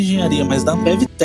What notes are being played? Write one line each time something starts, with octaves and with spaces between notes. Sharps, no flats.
F#2 A3
F#2 A3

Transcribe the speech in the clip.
engenharia, mas da Ambev